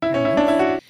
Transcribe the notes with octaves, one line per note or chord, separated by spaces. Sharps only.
E4
C#4
E4
D4
E4
F#4